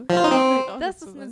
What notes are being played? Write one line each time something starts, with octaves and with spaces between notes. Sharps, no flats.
F3
F4
D#4
C4